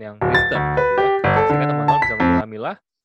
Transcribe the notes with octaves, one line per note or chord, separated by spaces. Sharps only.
D1
A6
D2
B4
G4
G1
A4
D3
A5
B6
F2